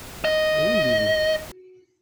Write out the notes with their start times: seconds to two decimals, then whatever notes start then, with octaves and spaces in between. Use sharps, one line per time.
0.25 D#5